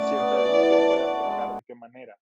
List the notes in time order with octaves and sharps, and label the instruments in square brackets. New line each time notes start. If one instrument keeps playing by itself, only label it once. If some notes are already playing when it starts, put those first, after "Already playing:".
Already playing: [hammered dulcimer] A3 C#4 F#4 [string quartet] D5
[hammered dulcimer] B3
E3
D4
F#4
G#3